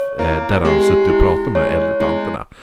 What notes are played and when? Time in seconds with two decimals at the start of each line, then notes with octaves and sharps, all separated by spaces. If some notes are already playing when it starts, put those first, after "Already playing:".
Already playing: C#5
0.19 A#3 E4
0.65 G#3 G4
1.10 E4
1.55 G#3 C#5
2.00 G#3 E4